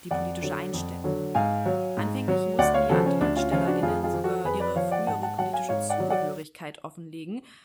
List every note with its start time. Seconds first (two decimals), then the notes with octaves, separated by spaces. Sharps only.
0.11 F2 D5 F#5
0.42 D3 F#3
0.74 F2
1.04 D3 F#3
1.35 G#2 F5 G#5
1.66 F#3
1.97 G#2
2.28 F#3
2.58 D2 D5 F#5
2.74 C#5 F5
2.89 C#3 F3 F#4 A4
3.06 C#4
3.21 D2 D4
3.36 C#4 F4
3.51 C#3 F3 C#4 F4
3.67 D4 F#4
3.83 F2 F4 G#4
4.03 F4 G#4
4.14 F3
4.24 F#4 A4
4.44 F2 G#4 B4
4.60 B4 D5
4.76 F3 C#5 F5
4.91 D5 F#5
5.07 G#2 F#5 A5
5.23 F#5 A5
5.38 F#3 F#5 A5
5.53 F5 G#5
5.69 G#2 C#5 F5
5.89 D5 F#5
6.00 F#3
6.10 D5 F#5